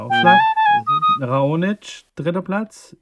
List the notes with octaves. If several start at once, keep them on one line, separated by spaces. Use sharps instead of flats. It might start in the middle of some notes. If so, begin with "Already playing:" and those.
G5
G#5
A5
A5
G#5
D#6
D#6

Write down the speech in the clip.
Aufschlag. Mhm. Raonic, dritter Platz.